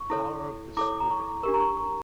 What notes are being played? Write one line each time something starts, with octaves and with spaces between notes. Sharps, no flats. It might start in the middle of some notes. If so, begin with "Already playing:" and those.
Already playing: C#6
E4 A4 C#5
E4 A4 C#5 D6
A#5
C#6
D4 G4 A#4 C#6
A#5
C#6
C#6